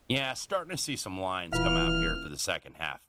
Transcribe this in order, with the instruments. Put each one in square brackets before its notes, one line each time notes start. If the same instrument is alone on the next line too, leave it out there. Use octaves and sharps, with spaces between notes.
[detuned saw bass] D#1 [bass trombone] E3 [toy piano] F4 F5 [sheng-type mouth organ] F6